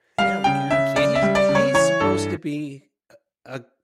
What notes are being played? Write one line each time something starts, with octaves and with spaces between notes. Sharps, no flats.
G3 F5
C#3 G5
C#3 E5
C#3 D5
E5
G3
D5
C#3
C#5
E3 C#5
G2 A4